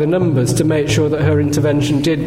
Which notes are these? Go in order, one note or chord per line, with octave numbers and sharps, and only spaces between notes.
B2
B2
A#2
A2
G2
A#2
B2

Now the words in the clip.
the numbers to make sure that her intervention did